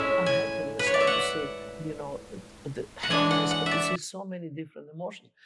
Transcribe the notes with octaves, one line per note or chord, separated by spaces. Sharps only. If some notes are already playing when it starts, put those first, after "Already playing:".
Already playing: A2 G#3 C#4 E4 E5
G#5
B4
C#5
D5
E5
F#5
F#5
E3 G#3 D4 G#5
F#5
F#5
E5
D5